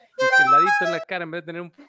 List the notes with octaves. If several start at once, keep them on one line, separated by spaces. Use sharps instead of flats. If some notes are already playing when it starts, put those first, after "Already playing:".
C5
G5
E6
G#5
E5